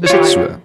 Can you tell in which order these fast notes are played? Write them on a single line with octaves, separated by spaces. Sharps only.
C#5 F4 G4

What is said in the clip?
Is dit so?